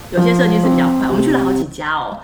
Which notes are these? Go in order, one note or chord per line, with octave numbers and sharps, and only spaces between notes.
F3
C4
C3